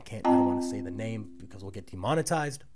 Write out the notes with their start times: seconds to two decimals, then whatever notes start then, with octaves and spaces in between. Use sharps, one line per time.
0.25 C4 F4 D#5 G5 A5 A#5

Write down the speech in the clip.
can't. I don't want to say the name because we'll get demonetized.